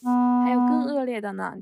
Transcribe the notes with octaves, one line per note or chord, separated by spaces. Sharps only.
B3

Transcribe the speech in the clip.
还有更恶劣的呢。